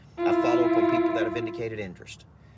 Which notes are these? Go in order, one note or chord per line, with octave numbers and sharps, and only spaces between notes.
E4 F4